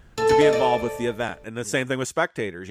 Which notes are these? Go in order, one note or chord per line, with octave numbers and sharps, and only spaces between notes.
A4
A4
D#5
D5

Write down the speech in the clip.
to be involved with the event, and the same thing with spectators.